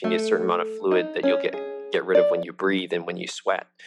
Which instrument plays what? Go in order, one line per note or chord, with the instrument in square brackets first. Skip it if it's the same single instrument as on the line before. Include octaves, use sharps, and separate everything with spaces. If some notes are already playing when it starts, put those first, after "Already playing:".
[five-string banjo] A3
D#4
C#4
G#4
D5